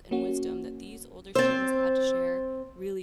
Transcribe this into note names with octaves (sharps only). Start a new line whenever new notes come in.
A#3 C#4 F#4
C4 C5 E6 A6